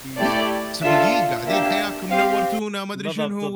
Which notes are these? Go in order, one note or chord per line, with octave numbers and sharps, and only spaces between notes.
A3 E4 G4 D5
D4 F4 A4 E5
A#3 D4 G4 E5
C4 G4 F5